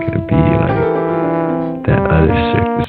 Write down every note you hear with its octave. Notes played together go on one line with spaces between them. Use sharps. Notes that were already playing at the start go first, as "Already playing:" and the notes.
Already playing: E4
E3
E3 G4
A#4
A4
G4
F4
D4
C4
G3
A#3 D4